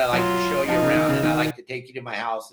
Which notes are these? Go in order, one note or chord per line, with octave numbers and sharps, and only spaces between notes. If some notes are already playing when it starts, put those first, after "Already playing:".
F#3 F4
F3 D#4
C#3
D#3
C#3
D#3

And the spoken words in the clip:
I like to show you around, and I like to take you to my house